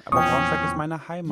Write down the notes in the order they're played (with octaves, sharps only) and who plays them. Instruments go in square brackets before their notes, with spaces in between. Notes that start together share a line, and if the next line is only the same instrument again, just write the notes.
[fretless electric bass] E2 A#2 F3 [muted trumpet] C#4 [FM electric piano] G5 C#6 [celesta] D#6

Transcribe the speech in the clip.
Aber Braunschweig ist meine Heimat.